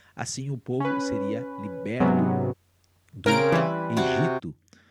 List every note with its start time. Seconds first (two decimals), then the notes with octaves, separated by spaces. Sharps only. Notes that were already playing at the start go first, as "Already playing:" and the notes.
0.80 C#4 B4
2.00 G#2 C3 F#3 B3 C#4
3.26 C#3 C4 A#4 D7
3.52 E3 G3 B4
3.97 C3 F#4 D6